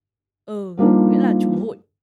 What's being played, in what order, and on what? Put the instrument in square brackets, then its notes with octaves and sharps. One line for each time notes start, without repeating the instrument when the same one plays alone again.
[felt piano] F3 G3 A#3 D4 D#4